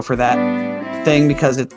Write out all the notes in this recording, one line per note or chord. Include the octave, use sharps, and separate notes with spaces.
A2 G3 B3 D4
C4 E4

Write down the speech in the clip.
for that thing because it